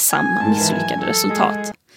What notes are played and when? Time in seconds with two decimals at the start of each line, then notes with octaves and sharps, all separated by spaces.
0.10 G#5
0.40 G#2 A5
0.49 D#3
0.61 E3
0.69 F#3 G#5
1.00 A4
1.30 G#3 G#4